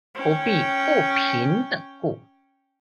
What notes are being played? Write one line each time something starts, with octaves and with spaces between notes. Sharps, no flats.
C#4 G5